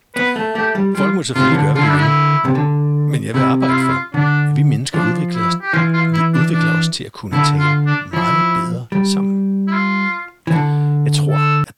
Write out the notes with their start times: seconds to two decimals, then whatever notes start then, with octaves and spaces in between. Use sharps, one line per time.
0.15 B3 B4
0.36 A3
0.55 A3 G4
0.75 G3
0.95 G3 F4
1.35 C3 F4
1.49 E3
1.54 D3
1.75 D3 F4
1.82 E4
1.90 D4
1.97 E4
2.45 C3
2.55 D3
3.34 C3 E4
3.61 E4
3.69 F4
3.78 E4
3.88 F4
4.14 D3 D4
4.94 F3 D4
5.34 E4
5.62 G4
5.73 E3 F4
5.93 F4
6.13 E4
6.34 D4
6.53 D4
7.33 D3 E4
7.59 F4
7.86 D4
8.13 F3 E4
8.92 G3
9.67 E4
9.72 F4
10.47 E3
10.52 D3
11.31 A4